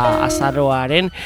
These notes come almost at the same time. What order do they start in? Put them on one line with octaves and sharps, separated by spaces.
D#5 D#4 F4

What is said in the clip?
azaroaren